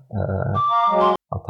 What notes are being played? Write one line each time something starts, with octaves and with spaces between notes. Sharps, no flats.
D6
F5 A#5
F#3 G#3
C6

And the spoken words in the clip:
Uh, at